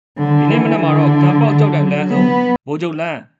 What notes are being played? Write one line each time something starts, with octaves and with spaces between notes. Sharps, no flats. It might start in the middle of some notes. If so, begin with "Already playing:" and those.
D3
E3
D3
D3
F#3
B3